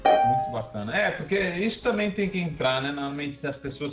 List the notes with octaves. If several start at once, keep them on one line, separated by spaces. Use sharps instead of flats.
D#5 G5